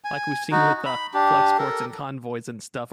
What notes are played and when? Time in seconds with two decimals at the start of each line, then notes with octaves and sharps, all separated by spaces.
0.04 G#5
0.51 D#4 F#4
0.86 B5
1.14 D4 G4
1.59 A4 A#4